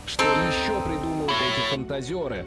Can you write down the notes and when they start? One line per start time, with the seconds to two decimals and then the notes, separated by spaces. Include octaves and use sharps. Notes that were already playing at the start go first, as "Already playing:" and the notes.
0.19 C4 D#4 A4
1.29 E4 C#5